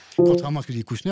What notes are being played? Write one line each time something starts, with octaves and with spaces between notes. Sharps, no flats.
F3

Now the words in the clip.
contrairement à ce que dit Kouchner,